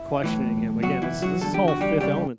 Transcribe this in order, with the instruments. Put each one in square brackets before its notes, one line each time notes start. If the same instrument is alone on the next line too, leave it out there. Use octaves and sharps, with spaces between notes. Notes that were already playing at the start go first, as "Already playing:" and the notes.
Already playing: [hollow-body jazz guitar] E4
B1 A2 E3
C#2 B2 F#3 F#4
E3 E4
F#3 F#4
E2 D3 A4
G4
F#4
G3 G4
C#2 C#3 E3 G3 G4